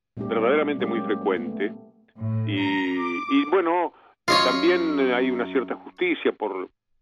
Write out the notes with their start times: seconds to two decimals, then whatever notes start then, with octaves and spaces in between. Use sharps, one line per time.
0.17 A#2 G3 A3 C4 D4 G4
0.78 F#3 G#3 A#3 C#4 G4
1.36 A3 B3
2.18 A2
2.60 A#5
2.96 D6
4.28 F#2 F4 C#5 D#5 F5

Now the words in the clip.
verdaderamente muy frecuente. Y, y bueno, eh, también hay una cierta justicia por,